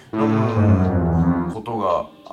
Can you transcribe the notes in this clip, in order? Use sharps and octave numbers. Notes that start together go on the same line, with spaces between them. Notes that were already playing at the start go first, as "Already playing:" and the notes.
A2
G#2
F#2
F#2
F2
E2
E2
F2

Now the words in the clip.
飲むことが